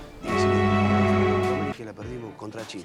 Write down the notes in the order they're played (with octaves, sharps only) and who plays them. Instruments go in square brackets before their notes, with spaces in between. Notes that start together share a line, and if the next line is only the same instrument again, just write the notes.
[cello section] G2 G#3 F#4 E5